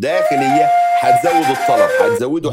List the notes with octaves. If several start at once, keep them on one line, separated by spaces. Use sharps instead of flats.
D#5
F5
G5
F5
G5
G5
G5
F5
D5
C5
A#4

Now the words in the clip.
داخلية هتزود الطلب هتزوده